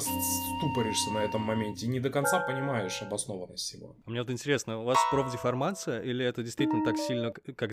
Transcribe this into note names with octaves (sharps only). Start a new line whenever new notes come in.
F#2 C4 D4 A#5
B4 C#5 G#5 A5 F6 G6
B4 E5 A#5 C#6
D#4
A#5
D5